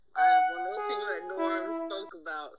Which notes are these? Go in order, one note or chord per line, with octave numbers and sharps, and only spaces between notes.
F#5
G#4
E4
E4